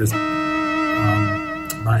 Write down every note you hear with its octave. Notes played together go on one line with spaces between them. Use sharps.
D#4 E5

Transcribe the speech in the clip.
as um, my